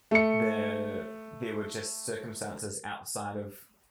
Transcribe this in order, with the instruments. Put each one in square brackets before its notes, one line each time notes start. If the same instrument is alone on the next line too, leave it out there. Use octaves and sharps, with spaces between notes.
[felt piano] A3 C#7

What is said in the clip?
the there were just circumstances outside of